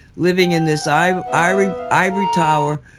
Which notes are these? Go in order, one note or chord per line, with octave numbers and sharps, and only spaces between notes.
G5
F#5
B3 E5
F5
A4 A#5